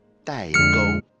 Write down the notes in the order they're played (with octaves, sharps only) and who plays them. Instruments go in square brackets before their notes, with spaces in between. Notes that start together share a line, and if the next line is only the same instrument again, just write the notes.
[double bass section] F2 D3 G#3 [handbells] F6 C#7